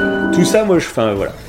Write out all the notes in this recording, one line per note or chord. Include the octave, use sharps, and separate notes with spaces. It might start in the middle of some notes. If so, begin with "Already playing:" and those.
Already playing: G3 C#4 F#6
E4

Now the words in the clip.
tout ça, moi, je, enfin voilà.